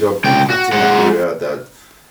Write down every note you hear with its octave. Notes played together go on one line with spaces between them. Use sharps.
C#2 G5
F#4
G#3 F#5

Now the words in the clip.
You're impacting an area that